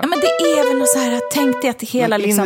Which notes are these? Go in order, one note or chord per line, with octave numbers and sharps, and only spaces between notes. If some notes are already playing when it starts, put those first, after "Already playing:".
D5
B4 E5
B4 D5
C5
B4
D5
B4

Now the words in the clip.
Ja, men det är väl något så här, tänk dig att det hela En liksom...